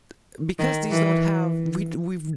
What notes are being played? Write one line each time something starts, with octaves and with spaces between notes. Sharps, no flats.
D#3
E3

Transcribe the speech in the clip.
because these don't have, we we